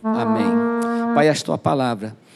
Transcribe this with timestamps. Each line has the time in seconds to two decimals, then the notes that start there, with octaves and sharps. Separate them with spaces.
0.04 A3
0.14 A#3
0.26 A3
0.38 A#3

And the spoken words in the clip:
Amém. Pai, a tua palavra,